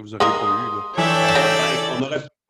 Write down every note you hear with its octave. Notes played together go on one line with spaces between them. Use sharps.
G#3 A#3 A#4 C6 D#6
E3 D4 A4 C#5 D5 E5 G5
C#3 F#3 D#4